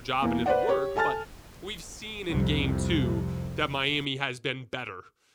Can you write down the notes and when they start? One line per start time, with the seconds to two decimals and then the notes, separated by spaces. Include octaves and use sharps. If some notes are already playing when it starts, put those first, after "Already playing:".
0.22 E2 A#3
0.46 B4 C5 D5 F#5
0.69 G4 C#5
0.96 A4 G#5 A5 F6 A6
2.29 C2 F2 C3